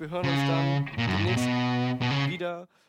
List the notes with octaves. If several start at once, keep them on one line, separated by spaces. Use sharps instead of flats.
C#3
A#2
F#2
G2
A#2
B2
B2
C#3